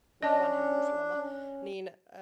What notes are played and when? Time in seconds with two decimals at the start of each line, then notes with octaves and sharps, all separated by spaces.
0.23 C#4 D4 D#5 A5
1.15 C#4